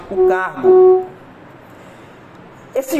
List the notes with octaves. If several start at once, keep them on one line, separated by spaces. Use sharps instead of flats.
F#4
F#4